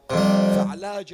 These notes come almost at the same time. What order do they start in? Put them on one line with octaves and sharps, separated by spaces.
C3 F2 G3